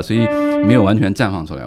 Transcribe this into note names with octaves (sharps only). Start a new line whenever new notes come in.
D4